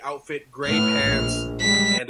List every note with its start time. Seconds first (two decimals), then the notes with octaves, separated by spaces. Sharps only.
0.66 A2 A3 B3 F6
1.04 A#1
1.60 G3 G#3 B6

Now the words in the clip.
outfit, gray pants, and